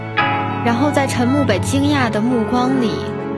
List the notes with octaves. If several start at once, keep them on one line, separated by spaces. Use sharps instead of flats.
G#2 C#3 F#3 E4 G#4